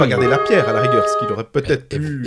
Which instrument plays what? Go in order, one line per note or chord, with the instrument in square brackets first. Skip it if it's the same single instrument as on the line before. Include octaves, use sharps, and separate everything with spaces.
[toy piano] G4 [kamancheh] G#4 D#5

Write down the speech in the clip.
a pas il- gardé la pierre à la rigueur, ce qu'il aurait peut-être pu.